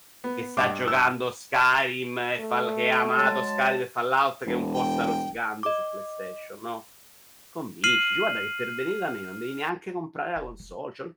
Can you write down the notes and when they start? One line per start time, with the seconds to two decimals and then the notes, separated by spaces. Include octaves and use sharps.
0.24 B3
0.57 G2 D#5 D6
0.88 E6
2.40 A3
3.16 F#3 G#3 A5
4.47 E1
4.74 G5
5.63 D#5 D6
7.84 F6 C7 D#7 F#7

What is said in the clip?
che sta giocando Skyrim e fa- che ha amato Skyrim e Fallout che un po' sta rosicando su PlayStation, no? Convincici, guarda che per venire da me non devi neanche comprare la console, c'è il